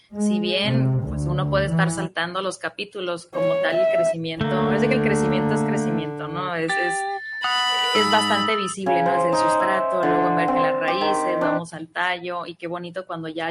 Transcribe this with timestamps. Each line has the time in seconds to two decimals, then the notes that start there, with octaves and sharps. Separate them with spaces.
0.13 G#3
0.65 C3
1.03 D2
1.70 E3
3.35 C#5
3.72 E5
4.41 D3 A3 A#3
6.70 G4 A6
7.44 F#5 B5 D#6
7.95 G#2 E6
8.86 C#3
9.06 C5
9.32 D#4
9.60 E5
10.03 D3
10.48 C4
10.88 G4
11.01 D#3
11.41 D4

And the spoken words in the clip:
Si bien, pues uno puede estar saltando los capítulos como tal el crecimiento, parece que el crecimiento es crecimiento, ¿no? Es, es, es bastante visible, ¿no? Desde el sustrato, luego emergen las raíces, vamos al tallo y qué bonito cuando ya